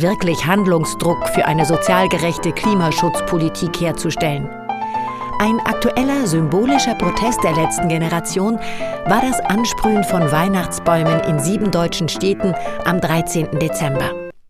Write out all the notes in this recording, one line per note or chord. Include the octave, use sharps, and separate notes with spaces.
A2 B5
G3 B5
G3 C6
A2 C6
B2 B5
E5
G3 F5
A5
G3 G5
D5
B2 E5
B5
E2
E2
C3 B5
B5
E3
A5
G2 D5
G2
F3
A3
B2 F5
A3
A3 G5
A5
B2 A5
C6
B2 C6
B5
A3 B5
A5
A3 D5
B2
G2
G2
F5
E3 G5
A3 C6
B5
A2 A5
C6
A2 B5
G5
F3 F5
A3
F2
A3
C3 E5
D5
F3 F5
G5
E2 F5
G5
E2 B5
B5
B2 G5
F5
G3 E5
D5
F2 D5
F2
C3 E5
D5
G3 E5
A2
G3
G3
A2
E2 E5
F5
A3 D5
D5
C3 E5
F3 F5
G2 D5
C5
G2 E5
E5
F3 C5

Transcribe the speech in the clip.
wirklich Handlungsdruck für eine sozial gerechte Klimaschutzpolitik herzustellen. Ein aktueller symbolischer Protest der letzten Generation war das Ansprühen von Weihnachtsbäumen in sieben deutschen Städten am 13. Dezember.